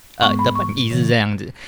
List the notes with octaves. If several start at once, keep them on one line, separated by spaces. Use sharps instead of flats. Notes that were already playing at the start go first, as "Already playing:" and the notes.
G#2 G#3 B3 C#6
B5
C#6
C#3 E3